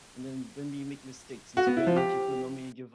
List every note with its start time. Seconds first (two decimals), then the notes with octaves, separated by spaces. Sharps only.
1.57 F#4
1.67 B3
1.77 E4
1.87 F3
1.97 G4